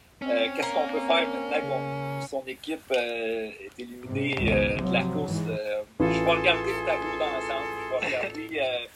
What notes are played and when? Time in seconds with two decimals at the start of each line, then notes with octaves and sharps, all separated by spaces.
0.22 C4 C#4
0.63 A#3
1.63 C#3
4.05 G#2 C3
4.37 G#1 C#2 G#2 B2
4.78 C3 F3 F#3
5.26 G#2 E3
6.00 A1 F4 G#4 A4 B4 G#5 C6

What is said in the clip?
euh, qu'est-ce qu'on peut faire maintenant qu'on son équipe euh, est éliminée euh, de la course? je vais regarder le tableau d'ensemble, je vais regarder